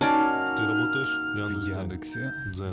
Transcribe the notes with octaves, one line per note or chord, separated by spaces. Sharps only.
A#3 C#4 D#4 F#4 D5 A5 F6
G6